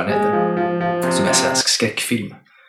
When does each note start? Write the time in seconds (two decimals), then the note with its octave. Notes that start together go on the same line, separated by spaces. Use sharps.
0.09 G#3
0.33 F3
0.57 F3
0.80 F3
1.03 C3
1.27 C3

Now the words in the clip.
jag den heter. Som är en svensk skräckfilm.